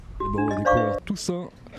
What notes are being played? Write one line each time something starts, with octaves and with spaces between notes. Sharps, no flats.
F#4
D4
D#5
C5 D5 F5 C#6 D6
B4 E5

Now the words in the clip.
Et bon, on va découvrir tout ça